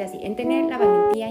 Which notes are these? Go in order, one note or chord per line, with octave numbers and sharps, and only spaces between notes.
E4
G#4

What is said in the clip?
así, en tener la valentía